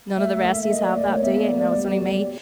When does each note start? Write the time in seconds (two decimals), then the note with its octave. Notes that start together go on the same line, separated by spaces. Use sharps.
0.17 A3 E5
0.36 A3
0.43 A#3
0.70 A#3 D#5
0.83 D5
0.96 A#3 D5
1.04 A3
1.10 A#3 C#5
1.22 B3 E5
1.40 B3 D5
1.57 A3 D5
1.76 G3
2.02 F#3